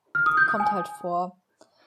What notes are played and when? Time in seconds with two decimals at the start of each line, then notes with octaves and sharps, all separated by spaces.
0.15 F6
0.26 D#6
0.37 G6
0.49 D#6
0.60 G#5